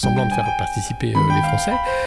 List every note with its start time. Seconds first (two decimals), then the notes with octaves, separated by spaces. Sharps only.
0.03 B2 G3 D4 G5
0.16 G5
0.31 G#5
0.46 G5
1.15 D#3 G#3 B3 D4 B5
1.30 G5
1.43 F5
1.58 G5
1.71 B5
1.86 C5